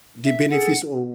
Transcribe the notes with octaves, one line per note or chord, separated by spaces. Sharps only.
E5
G#4 A4 F#5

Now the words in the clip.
des bénéfices,